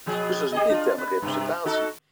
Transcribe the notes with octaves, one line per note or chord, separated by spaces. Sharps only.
B2 F3 G#4
G4 G#4 D#5
D4 F4
B4
G2 C3
D#4 F#4 A4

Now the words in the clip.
Dus dat is een interne representatie.